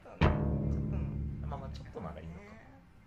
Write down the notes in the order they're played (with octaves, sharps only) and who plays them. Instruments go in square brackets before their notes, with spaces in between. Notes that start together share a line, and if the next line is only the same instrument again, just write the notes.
[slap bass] D1 G1 C#2 D#3